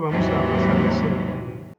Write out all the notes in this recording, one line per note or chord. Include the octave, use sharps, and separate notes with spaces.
D#2 G#2 C3 E3 F#3 G3